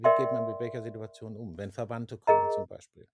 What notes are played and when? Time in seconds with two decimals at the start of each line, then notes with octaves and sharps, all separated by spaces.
0.04 A#4 D5 E5 G5 C6
2.27 G#4 A#4 D#5 A#5